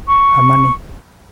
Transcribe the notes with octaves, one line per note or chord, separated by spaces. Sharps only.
C#6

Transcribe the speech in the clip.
uh money.